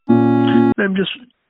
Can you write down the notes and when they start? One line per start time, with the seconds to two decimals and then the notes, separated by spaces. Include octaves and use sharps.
0.09 A#2 C#4
0.53 A#2